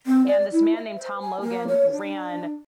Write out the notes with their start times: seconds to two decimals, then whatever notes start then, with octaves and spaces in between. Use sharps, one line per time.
0.07 C4
0.27 D5
0.52 E4
0.76 E5
0.96 C5
1.21 G#5
1.41 A#3
1.67 C#5
1.91 D4